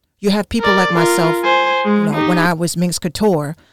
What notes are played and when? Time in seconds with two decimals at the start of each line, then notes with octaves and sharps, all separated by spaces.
0.60 A#4 D5
0.93 F4 A#4
1.44 C5 G#5
1.85 G#3
2.14 D#4 G4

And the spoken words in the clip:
you have people like myself, you know, when I was Minx Couture,